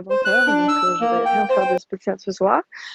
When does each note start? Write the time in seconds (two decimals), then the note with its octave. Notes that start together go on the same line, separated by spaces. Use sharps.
0.10 C5
0.25 F#6
0.47 D4
0.68 E6
1.01 A#3
1.26 G5
1.50 C5
1.61 G5